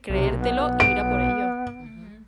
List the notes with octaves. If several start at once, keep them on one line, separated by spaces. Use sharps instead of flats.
B1 C3
B3
D7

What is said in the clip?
creértelo e ir a por ello.